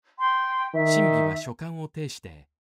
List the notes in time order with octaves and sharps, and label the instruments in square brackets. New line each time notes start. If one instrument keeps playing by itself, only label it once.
[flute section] G5 C6
[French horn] D#3 [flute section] E5